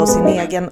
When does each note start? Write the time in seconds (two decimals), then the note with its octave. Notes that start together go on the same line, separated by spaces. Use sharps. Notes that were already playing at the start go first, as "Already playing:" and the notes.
Already playing: G#3
0.08 B3
0.25 D#4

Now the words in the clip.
och sin egen